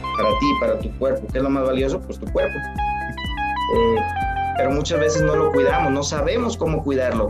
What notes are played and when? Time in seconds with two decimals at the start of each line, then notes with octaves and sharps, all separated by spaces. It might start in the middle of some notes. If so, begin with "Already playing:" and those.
0.03 C6
0.14 D6
0.23 C6
0.43 C6
2.39 G#5
2.78 G#5
3.17 B5
3.37 G#5
3.56 B5
3.76 B5
3.96 G#5
4.16 G5
4.36 G5
4.55 F5
4.94 D5
5.15 C5
5.33 G#4
5.54 B4
5.72 G5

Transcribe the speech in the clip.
para ti, para tu cuerpo. ¿Qué es lo más valioso? Pues tu cuerpo. Eh, pero muchas veces no lo cuidamos, no sabemos cómo cuidarlo.